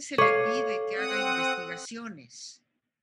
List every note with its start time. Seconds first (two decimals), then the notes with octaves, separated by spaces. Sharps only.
0.18 A4 C#5 F5
0.96 C4 F#5 D#6